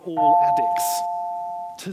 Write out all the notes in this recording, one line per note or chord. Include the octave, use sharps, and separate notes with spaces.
F5 A5